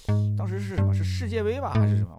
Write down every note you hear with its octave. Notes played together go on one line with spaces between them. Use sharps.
G#2
G2
F#2
A2
G#2